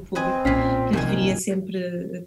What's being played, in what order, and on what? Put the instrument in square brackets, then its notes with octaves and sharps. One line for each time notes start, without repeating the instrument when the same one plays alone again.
[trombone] C4 [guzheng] B4 D#5 G#5
[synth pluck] B1 C#4 B6 [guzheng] A#2 F5
[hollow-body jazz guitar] C2 F#2 A#2 [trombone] D#3 [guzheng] F3 G#5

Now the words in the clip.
público, que lhe deveria sempre